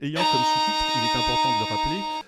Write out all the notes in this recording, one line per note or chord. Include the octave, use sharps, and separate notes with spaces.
D#4 A#5